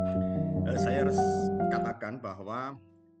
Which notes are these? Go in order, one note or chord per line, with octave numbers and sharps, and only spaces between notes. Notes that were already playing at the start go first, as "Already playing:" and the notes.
Already playing: F#2 E5
F#2
D#3
F#2
G3 F5
G3
G3 F#5
G3
F3 F5